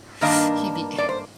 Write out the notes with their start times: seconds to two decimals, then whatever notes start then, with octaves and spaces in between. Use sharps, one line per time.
0.21 G2 D#3 A#3 D4 D#5
0.98 D5
1.09 C5